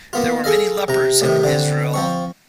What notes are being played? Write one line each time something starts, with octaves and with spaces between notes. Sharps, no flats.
A#3 B3 F4
G#4 A4 D#5 F5
C3 A#5
A2 C3 D#3
D3 C4
F3 C4 C#6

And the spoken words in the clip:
there were many lepers in Israel